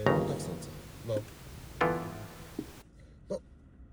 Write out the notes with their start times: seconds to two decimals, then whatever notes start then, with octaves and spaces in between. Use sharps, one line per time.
0.06 G1 D#2 C#3 A#5
1.81 D3 E3 B3 F4 A4 G5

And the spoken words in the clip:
No tak sądzę. No. No.